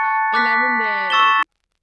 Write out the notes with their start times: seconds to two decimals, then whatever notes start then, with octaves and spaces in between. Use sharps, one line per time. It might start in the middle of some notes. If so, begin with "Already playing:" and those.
Already playing: A5 C#6 F#6 A6 C#7
0.34 D6 F#6 B6
1.10 C#6 E6 A6 E7 G7